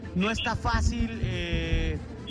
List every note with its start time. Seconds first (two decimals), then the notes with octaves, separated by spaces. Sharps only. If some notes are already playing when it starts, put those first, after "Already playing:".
0.74 D#2
0.86 A#3
1.00 A#3
1.22 A#2
1.39 F#3
1.53 C2
1.72 D1
1.86 F2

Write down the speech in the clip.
no está fácil eh,